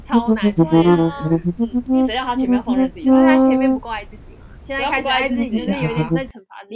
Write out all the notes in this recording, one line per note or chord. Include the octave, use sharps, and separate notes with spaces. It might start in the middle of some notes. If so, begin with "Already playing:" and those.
A#3
A3
G#3
E3
E3
F3
E3
D#3
E3
F3
A#3
B3
C4
C4
B3
B3
C4
C4
B3
A#3
A3
G3
D#3
D#3
E3